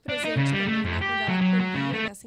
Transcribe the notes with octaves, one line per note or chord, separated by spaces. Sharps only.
D4
D#4
C#3
G3
A3
F2
G4
F#3
F#3
F#3
C#3
A3